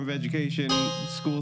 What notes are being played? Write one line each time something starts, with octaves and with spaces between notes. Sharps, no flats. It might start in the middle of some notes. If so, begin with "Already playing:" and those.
C3 E3
G#4 C5 A#5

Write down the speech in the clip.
of education school